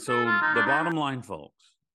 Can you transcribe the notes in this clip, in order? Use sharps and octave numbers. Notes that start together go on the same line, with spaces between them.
A4
F4
D#4
D4
D#4